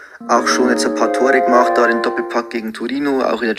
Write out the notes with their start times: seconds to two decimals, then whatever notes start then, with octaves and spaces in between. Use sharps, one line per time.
0.21 A#3
0.36 D#4 G#4 C#5
0.51 A#3
0.68 D#4 G#4 C#5
0.84 G#4
0.99 C5 F5
1.15 G#4
1.30 C5 F5
1.46 F4
1.62 A#4 D5 G5
1.78 F4